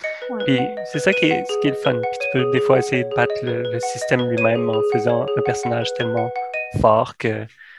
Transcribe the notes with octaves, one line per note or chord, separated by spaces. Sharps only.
D#5 C#7
B4
B4
F#5
D#5
B4
B4 D#7
F#5
G#4
D#5
B4
F#5
C#5 D#7
G#4
G#4
F#5
C#5
G#4
D#5
B4
B4
F#5
D#5
B4
C#5 D#7
G#4
G#4
F#5
C#5
G#4
F#5
F#5
B4
B4
F#5
F#5
D#5 D#7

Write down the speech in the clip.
Ouais. Puis c'est ça qui est, ce qui est le fun. Puis tu peux des fois essayer de battre le, le système lui-même en faisant un personnage tellement fort que,